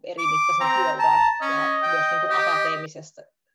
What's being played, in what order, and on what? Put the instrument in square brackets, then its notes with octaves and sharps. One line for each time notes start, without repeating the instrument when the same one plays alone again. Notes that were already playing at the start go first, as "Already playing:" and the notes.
[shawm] D6
[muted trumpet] C4 [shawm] A#5
[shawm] A5 [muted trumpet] A#5
[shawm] C#4 [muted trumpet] D#5
[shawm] G5
G4